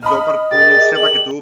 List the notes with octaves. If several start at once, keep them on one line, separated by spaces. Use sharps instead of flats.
D#5 B5 D#6 F6
G4 G#4 A#4 D6 A6
F#7